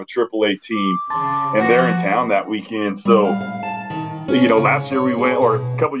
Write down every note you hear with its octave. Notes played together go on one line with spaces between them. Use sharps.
D6
C#3 A5 C6 A6
F3 F#4 B4 F#5 D6 A#6
G3
F5
F5
A5
D#3
C#4
C#3
C#5
G#4
B2